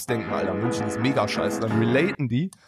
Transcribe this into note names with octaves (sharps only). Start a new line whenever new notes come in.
A1
A2 G#3 B3
A1
A2 G#3 B3
A1
A2 G#3 B3
A1
A2 G#3 B3
G#1
F#2 C#3
G#1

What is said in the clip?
denken, Alter, München ist mega scheiße. Dann relaten die